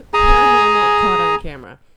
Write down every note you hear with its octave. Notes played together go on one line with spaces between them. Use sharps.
G#4 G#5 A#5